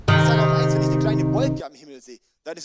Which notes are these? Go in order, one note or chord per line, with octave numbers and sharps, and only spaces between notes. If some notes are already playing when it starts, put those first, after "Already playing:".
C3 D#3